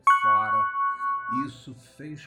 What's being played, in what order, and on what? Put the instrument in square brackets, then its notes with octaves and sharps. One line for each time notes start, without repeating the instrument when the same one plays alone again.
[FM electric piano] C#6 F#6